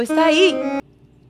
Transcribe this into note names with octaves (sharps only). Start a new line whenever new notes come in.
D#4
C4
C#4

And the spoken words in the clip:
está ahí